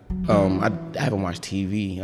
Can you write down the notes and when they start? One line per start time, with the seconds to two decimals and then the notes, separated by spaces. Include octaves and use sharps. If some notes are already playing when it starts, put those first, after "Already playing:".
0.10 F#3
0.24 E3
0.31 F#3
0.36 E3